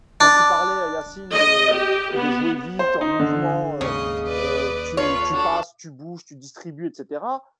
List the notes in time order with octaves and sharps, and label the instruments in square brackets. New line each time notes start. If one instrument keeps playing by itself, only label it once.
[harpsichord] D4
[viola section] D#5
G4
B3
[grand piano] C5
D#4
D3
[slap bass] D#2 [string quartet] G#2 D#5 D#6 [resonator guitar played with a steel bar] C#3
[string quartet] B4 D5 D#5
[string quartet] F4 A4 B4 [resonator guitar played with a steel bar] C#5
[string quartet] D4 F#4 A4